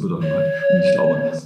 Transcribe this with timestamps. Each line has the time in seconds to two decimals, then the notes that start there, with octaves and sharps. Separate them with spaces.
0.22 C#5